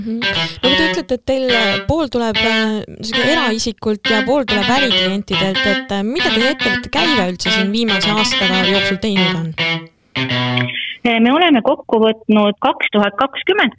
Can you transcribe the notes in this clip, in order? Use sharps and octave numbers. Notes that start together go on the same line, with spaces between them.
G3
E3
F#3
G3
A3
C4
B3
C4
B3
B3
G3
F#3
E3
C4
B3
A3
C4
B3
A3
B3
A3
G3
E3
B3
C4
B3
B3
G3
G3
F#3
E3
C3
B2